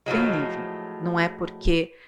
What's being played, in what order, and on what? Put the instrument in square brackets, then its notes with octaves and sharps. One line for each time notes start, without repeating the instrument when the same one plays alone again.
[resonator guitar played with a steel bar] A2 F3 F#3 G#3